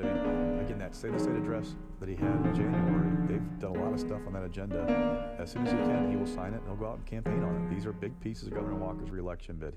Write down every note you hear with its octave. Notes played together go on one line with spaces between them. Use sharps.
A#3 D4
D4
G#3 B3
G#3
D#3 F#3
D#3
A#2 D3
D3 F3
B2 D#3
D3 F3
D#3
D3 F3
G#3 B3
D4
B3
A#3 D4
B3
A#3 D4
G#3 B3
G#3 B3
F3 G#3
G#3
D#3 F#3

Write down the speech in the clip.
I mean, again, that Save the State address that he had in January, they've done a lot of stuff on that agenda as soon as he can, he will sign it and he'll go out and campaign on it. These are big pieces of Governor Walker's reelection bid.